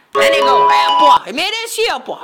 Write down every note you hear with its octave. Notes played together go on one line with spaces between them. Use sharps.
G#4 C#5 E5 C#6
B5
G#5
B5
B5